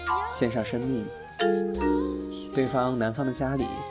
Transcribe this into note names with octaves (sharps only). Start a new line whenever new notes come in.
F#5 A5 B5 C6 D6 F6
G3 F4 G#4 A4 F5
D4 F#4 A#4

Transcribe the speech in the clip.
献上生命，对方男方的家里